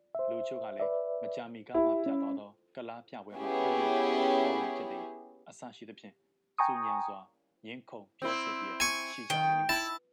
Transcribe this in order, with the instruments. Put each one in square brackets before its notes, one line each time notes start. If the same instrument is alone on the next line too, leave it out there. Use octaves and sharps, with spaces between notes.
[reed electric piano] C5 E5
B4 D5 E5
[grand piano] E4 [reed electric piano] G4
[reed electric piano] C#4
[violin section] B3 C#4 E4 G4 G#4
[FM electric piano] G5 G#5 A#5 C#6 D#6
[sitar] C4 E4
[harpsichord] G#5 C#6
[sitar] D#3 [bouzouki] G5
[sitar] E4 [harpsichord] A5